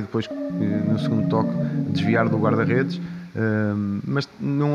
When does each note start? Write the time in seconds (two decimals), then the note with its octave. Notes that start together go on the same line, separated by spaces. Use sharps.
0.23 D#5
0.31 C#4 D5
0.50 F3
0.67 A#3 D#5
0.84 D3
1.01 C#4 D#5
1.19 F3
1.37 A#3 D5
1.55 D3
1.72 C#4
1.91 F3
1.97 F5
2.08 A#3
2.19 C5
2.26 D3
2.44 C#4 B4
2.62 F3